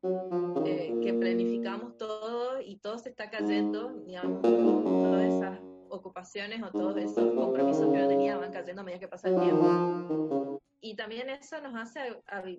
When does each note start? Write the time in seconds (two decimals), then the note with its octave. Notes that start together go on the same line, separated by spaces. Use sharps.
0.04 F#3
0.31 F3
0.56 C#3
0.59 D#3
0.88 A#2
3.39 G#2
4.23 F#2
4.44 A#2
4.58 A#2
4.64 G#2
4.85 F#2
6.74 G#2
6.95 G#2
7.17 A#2
7.37 C3
7.58 C#3
7.71 D#3
7.86 C#3
9.25 F#3
9.37 F3
9.49 D#3
9.61 F3
10.10 D#3
10.30 C#3